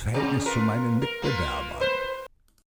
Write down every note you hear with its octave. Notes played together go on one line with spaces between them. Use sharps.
C3
F4 A#4 B4
A#4
A#3 F4 B4
B4 C5